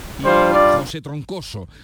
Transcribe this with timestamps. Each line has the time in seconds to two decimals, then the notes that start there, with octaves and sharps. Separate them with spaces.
0.24 G3 D4 F4 C5
0.54 D5